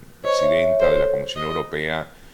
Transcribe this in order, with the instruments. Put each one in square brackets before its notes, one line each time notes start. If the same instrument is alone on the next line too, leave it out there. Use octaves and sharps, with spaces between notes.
[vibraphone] C5 D#5 [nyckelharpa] C#5
[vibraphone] C#5 E5
C#5 E5
[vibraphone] A4 C#5 [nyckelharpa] C5
[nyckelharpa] D#5